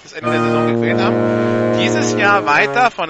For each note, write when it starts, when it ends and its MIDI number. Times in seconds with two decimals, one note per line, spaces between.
0.24 2.53 46
0.24 0.68 51
0.24 0.68 65
0.24 0.68 75
0.88 2.51 44
2.56 2.81 49